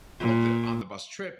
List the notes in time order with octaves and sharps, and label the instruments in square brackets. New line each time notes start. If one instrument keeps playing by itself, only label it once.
[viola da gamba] A#2